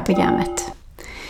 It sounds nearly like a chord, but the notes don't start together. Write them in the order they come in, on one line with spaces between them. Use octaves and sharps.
D5 G5 F4 G#5